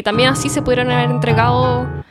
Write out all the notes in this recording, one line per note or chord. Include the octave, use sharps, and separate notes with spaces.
D#1 C2 D4 C6 D#6
D3 D5 D#5 A5 C#6
E2 A2 C#3 F4 G5 A5
F#4 G#4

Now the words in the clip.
Y también así se pudieron haber entregado